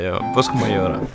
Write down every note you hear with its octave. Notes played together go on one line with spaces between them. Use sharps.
F2 G5
A5
G#5
C3 D#3 F#3 B3
G5